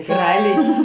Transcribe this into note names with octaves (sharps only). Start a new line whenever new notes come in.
C#5 G5